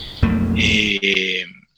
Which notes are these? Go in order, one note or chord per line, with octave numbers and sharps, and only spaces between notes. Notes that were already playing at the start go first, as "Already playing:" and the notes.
B1 F2 A3 A#3